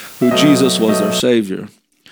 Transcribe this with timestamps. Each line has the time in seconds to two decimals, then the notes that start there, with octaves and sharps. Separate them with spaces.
0.22 E5
0.31 B2 F#3 A3 D#5
0.88 B2 F#3 A3 D#5